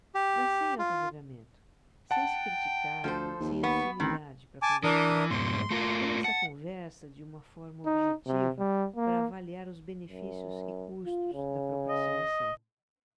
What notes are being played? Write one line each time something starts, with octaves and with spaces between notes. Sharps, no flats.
G4
F4
F#5 G5 A5
D2 F3 A4 C5
D#2
B3 B5 C#6
A1 D#3 C4
G#5 A5 D6
E3 D4 A#4 D#6
F2 G#2 B2 C6
A3 F4 A#4
F#5 A5
D#4
C3
G3
A#3
F#2
F4
C#3
D#5